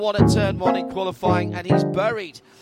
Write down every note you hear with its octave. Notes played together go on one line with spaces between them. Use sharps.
D#2 A2 F#3 C#4
A#3 C4 E5 F5 G#5
G#2 F3 G#3
D3 F3 G3 D#5 F#5 G5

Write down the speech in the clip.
one at turn one in qualifying, and he's buried